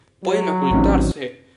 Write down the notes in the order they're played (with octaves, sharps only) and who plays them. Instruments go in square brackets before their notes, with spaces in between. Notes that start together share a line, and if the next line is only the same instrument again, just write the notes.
[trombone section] F#3
[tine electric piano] A1 A2 [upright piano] D#3 C4 C#4